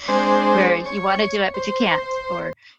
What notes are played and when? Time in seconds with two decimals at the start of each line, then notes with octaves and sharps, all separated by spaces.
0.08 G#3 C4 D4 C5
0.86 C#5
1.54 C5